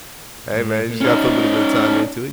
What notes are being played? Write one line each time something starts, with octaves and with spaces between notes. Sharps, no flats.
C#4 D#4